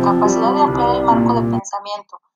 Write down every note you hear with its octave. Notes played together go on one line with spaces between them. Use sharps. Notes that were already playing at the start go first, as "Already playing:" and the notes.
Already playing: C3 F3
G3
C2
A#2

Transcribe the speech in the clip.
capacidad de ampliar el marco de pensamiento